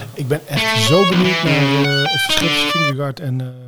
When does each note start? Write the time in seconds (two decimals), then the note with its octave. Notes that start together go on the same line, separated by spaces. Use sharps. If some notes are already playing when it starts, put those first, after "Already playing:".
0.57 A3
0.87 C#5
1.11 B1
1.24 E3
1.46 C#3
1.84 F#5
2.06 G5
2.30 D#4
2.42 D3
2.69 D5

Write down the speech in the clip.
Ik ben echt zo benieuwd naar eh, het verschil tussen Vingegaard en, eh